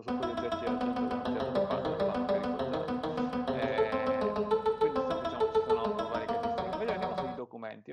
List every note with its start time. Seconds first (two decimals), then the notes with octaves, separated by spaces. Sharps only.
0.08 B3
0.23 E4
0.38 E4
0.52 E4
0.67 B3
0.81 B3
0.96 B3
1.11 B3
1.26 B2
1.40 C3
1.55 G3
1.71 C3
1.85 D#3
2.00 G3
2.15 B3
2.29 G3
2.44 B3
2.59 C3
2.74 D#3
2.88 B3
3.04 D#3
3.18 B3
3.33 B3
3.48 C3
3.62 C3
3.78 A4
3.92 C4
4.07 C4
4.22 G#3
4.36 G#3
4.51 A4
4.66 A4
4.81 A4
4.96 C4
5.11 E4
5.25 E4
5.40 A4
5.55 A4
5.70 A4
5.85 G#3
5.99 E4
6.15 D#4
6.29 A#3
6.43 A#3
6.58 F#3
6.73 D#4
6.89 F#3
7.03 F#3
7.18 F#3